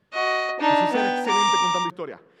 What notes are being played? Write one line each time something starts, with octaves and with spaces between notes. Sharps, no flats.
F#4 D#5
D4 D#4
B3 G5
A#5 D6